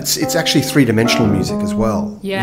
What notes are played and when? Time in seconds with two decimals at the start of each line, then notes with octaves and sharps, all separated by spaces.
0.22 C4
1.03 A#3 D4 F#4 E5 F5
1.22 D#2 B2 D3 F#3 B3
1.49 G#3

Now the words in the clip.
It's it's actually three dimensional music as well. Yeah.